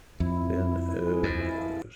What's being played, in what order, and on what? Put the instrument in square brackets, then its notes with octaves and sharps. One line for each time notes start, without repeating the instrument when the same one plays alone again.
[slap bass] F2 [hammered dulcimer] E4
[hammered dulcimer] E4
E4
E4
E4
G#3
[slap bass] F2 [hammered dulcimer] G#3
[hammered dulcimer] E3
F3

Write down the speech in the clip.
in eh,